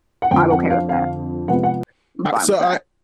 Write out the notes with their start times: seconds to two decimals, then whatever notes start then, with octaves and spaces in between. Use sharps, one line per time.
0.22 F#5
0.31 F2 D3 F3 G5
0.50 F#5
0.70 F5
0.89 F5
1.48 C3 F3 G#3 B3 F#5
1.63 F#5